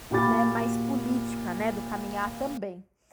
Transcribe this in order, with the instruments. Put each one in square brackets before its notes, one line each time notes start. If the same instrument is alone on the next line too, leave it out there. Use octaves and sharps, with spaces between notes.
[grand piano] A#2 F#4 G4 B5 D6 A6